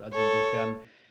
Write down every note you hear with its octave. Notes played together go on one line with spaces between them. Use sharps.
A4 C#5